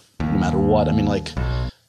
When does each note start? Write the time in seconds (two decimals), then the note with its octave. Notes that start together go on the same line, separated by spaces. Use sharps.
0.20 D#2
1.37 B1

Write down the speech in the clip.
no matter what. I mean, like,